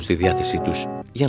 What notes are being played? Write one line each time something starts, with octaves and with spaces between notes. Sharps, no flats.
B2 F#4
G#3 C#4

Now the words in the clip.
στη διάθεσή τους για